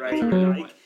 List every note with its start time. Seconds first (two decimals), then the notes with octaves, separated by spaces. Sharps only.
0.12 D#4
0.22 A#3
0.32 F#3